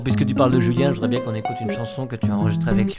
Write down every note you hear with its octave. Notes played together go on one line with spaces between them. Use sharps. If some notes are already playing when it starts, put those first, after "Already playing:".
G#2
C#4
F3
F3
B3
C5
F#5
C#5
G#2
E3
G3